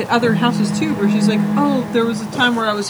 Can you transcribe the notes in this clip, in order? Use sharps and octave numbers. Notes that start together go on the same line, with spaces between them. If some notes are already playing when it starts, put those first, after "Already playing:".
D#3 E3 G#3